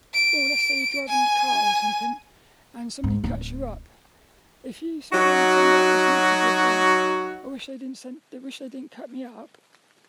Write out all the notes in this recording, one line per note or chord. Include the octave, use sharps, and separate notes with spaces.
D7
G#5
G#2
D1
F#3 D#4 F#4